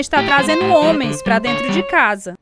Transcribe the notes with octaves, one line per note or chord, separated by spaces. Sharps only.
A2 G4
C#5
F3 C5
G#3
C5
A2
F3 G#3
D3
G3
D3 C#5
G3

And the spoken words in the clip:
está trazendo homens para dentro de casa.